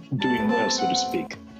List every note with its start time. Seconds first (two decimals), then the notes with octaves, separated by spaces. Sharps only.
0.20 G3 A5
0.30 A3
0.40 B3
0.49 C4 A5
0.78 F#5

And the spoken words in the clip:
doing well, so to speak.